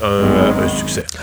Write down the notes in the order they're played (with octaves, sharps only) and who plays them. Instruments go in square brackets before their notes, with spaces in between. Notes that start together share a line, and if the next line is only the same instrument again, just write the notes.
[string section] G#1 F#2 D#3 G#3 B3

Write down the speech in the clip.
un, euh, un succès.